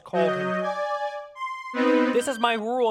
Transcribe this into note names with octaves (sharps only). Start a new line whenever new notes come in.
F#3 D#5 G6
D5 G#5
C6
B3 C4 D#4 B4
G6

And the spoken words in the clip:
called him. This is my rule